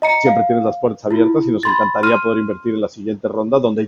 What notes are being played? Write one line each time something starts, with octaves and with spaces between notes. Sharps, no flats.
D#5 A#5 C#7
F5
E4 F4
B5 C6 A6
C6 F6 D#7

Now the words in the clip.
siempre tienes las puertas abiertas y nos encantaría poder invertir en la siguiente ronda donde